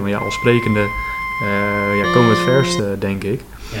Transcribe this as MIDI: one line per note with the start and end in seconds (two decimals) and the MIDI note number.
0.18 2.02 84
2.04 2.79 53
2.04 2.51 74
2.04 2.79 84
2.04 2.79 94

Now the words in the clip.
Maar ja, als sprekende ja, komen we het verste, denk ik.